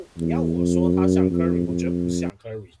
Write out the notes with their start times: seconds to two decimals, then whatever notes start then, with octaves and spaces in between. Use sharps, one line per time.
0.18 E2
0.55 F2
0.94 F#2
1.31 F2
1.68 F2